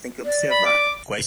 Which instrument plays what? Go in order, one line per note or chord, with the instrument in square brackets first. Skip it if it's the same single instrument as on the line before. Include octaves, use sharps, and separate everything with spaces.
[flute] D5
[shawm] B5
D6